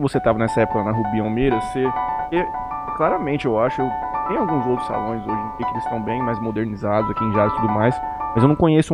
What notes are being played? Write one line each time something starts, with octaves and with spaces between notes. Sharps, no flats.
F#5
A5
F#5
A5
A5
F#5
F#5 B5
A5 D6
F#5 B5
A5
F#5
A5
F#5 B5
A5 D6
A5 D6
F#5 B5
A5
F#5
A5
F#5 B5
A5 D6
B5 E6
A5 D6
F#5 B5
A5
A5 D6
F#5 B5
A5 D6
F#5 B5
A5
F#5
F#5
A5
A5 D6
B5 E6
B5 E6
A5 D6
B5 E6
A5 D6
F#5 B5
A5
F#5
A5
A5 D6
B5 E6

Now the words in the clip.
você tava nessa época lá na Rubi Almeida, você. É, claramente, eu acho. Eu... Tem alguns outros salões hoje em dia que eles estão bem mais modernizados aqui em Jales e tudo mais. Mas eu não conheço